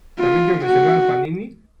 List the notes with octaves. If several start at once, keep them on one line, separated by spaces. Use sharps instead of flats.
F4
F#4